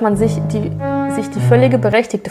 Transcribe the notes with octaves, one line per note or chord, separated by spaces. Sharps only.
G#1
C#4
B2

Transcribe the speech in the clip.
man sich die sich die völlige berechtigte